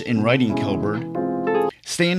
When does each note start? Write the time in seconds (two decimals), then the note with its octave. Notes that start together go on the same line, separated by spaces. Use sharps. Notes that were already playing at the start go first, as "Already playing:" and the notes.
Already playing: A4
0.17 B2
0.50 G#3 C#4 E4
0.82 E3
1.15 G#3 C4 F4
1.47 A4
1.54 G#4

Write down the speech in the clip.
in writing Killbird, staying